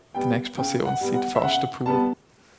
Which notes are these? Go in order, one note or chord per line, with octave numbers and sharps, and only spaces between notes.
G3 B3 G5
C#3 G5
F#5
G3 B3
F#5
E5
C#3 F#5
G3 B3 A5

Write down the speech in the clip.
die nächste Passionszeit Fasten pur.